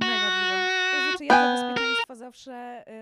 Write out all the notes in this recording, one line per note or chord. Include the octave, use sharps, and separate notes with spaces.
F#4
B3 G5 G#5
A#4